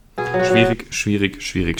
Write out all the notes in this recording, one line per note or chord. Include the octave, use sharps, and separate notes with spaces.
B2 G#4
F#3
F#4
F#3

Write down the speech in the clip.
Schwierig, schwierig, schwierig.